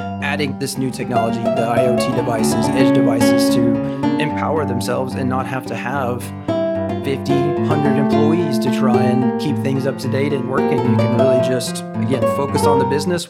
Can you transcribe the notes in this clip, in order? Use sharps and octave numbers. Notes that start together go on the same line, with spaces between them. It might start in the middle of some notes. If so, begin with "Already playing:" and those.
Already playing: G2 F5
G3
G3
D2
G3
F5
A#3
E5
C#3 F5
E5
D2
C#5
C#3 E4
D4
D2 D4
E4
C#3 D4
C#4
D2
D2 C#4
D2
C#3
A#3 D4
G2
G2
G2
G2
F3
G3
G2
D3
G3 E4
G2
F4
G2
E3 F4
A2
G4
A3
A2 F4
A3
A3
A2 G4
A#3
A2
F3
A2
F3
A#3 G4
A4
A2
D5
F3
E5
F3
F3
A2
D5
G2 C#5
G2
A4
A#4
G2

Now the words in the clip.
adding this new technology, the IoT devices, edge devices to empower themselves and not have to have 50, 100 employees to try and keep things up to date and working. You can really just, again, focus on the business.